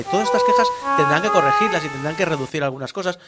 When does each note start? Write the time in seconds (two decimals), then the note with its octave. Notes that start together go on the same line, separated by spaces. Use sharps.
0.06 G4
0.24 B4
0.84 C#4
1.27 G#4
1.67 A4